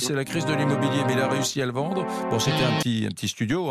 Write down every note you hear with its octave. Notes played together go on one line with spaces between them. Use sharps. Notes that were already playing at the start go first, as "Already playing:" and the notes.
A#2 G3 C4 D#4
F#3 A3 C4
D#3